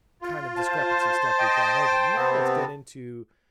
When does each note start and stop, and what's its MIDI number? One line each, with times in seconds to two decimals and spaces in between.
0.22 1.15 65
0.58 2.59 72
0.58 2.75 81
1.38 1.86 75
1.38 1.86 79
1.86 2.16 79
2.16 2.65 48
2.16 2.65 59
2.16 2.65 60